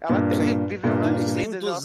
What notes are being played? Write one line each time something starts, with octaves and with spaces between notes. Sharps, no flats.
G2 A#2
G2 A#2